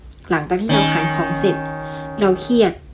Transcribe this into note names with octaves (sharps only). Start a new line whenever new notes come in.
D#3 C#4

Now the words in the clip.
หลังจากที่เราขายของเสร็จเราเครียด